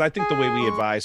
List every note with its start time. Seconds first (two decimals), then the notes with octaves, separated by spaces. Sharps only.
0.18 G#4 G#5
0.60 G#3 C#6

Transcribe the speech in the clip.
I think the way we advise